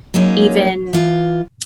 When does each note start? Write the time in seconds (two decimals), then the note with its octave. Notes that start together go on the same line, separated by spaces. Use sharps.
0.14 F#3 G#3 A#3 C#4 D#4
0.93 E3 F4 F5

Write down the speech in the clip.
even